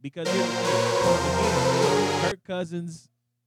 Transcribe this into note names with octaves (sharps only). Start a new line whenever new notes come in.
A#2 F#3 A#4 C5
B4 C#5
E2 C3 F3 A#4 C5
A4 B4
G2 D3 F#3 G#4 A#4